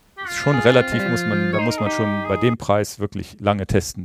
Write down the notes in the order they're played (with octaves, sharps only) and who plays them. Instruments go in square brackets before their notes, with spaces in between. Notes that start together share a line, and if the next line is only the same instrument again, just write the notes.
[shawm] G4
F4
[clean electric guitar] G#4
C#4
C4
G#3
G3
F3
F3
[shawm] C#5
[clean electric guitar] D#4 [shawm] C5
[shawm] A#4
G#4
[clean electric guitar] D#4 [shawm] G4
[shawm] G#4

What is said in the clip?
ist schon relativ, muss man, da muss man schon bei dem Preis wirklich lange testen,